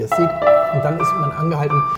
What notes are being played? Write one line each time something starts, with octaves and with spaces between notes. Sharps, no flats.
E5
D5
E5
D6
D6